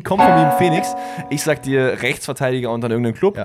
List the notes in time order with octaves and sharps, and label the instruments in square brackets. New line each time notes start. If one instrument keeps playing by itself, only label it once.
[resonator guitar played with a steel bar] A#3 B3 C#4 C#5 F#5 A5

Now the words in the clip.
Kommt vom lieben Phoenix. Ich sag dir Rechtsverteidiger unter irgendeinem Club Ja.